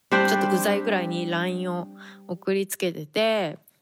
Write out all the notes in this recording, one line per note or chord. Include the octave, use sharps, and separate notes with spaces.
G3 C4 D4 G5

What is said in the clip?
ちょっとうざいぐらいに LINE を 送りつけてて、